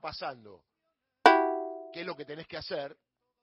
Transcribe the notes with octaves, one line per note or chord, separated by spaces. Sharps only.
E4 F#4 G4